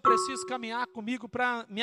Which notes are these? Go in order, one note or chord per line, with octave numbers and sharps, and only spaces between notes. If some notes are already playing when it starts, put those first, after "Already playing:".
F#4 C#6 E6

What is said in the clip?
preciso caminhar comigo para me